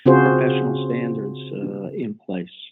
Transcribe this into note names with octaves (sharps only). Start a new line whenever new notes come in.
C#3 C4 F4 F#4 G#4 C5